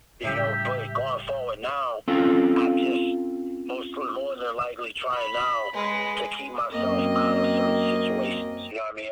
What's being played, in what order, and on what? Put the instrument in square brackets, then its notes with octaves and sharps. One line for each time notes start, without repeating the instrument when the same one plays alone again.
[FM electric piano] A2 C#3 G3 [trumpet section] G4 E5
[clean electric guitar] C4 C#4 F4 A4 F5 G5
[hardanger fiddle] B5
G#3 B4
[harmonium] F#2 C4 [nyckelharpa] A#3 D#5